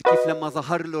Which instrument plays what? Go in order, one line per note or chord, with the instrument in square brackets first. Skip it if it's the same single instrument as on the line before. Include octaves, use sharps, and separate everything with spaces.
[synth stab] F#4 B4 D#5